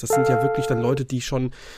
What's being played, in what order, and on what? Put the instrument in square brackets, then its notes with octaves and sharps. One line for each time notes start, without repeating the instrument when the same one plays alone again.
[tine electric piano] A4 F5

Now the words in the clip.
Das sind ja wirklich dann Leute, die schon